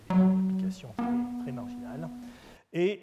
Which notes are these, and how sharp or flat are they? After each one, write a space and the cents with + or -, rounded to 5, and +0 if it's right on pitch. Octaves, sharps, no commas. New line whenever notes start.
F#3 +35
B3 -20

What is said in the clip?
évidemment une application très, marginale. Et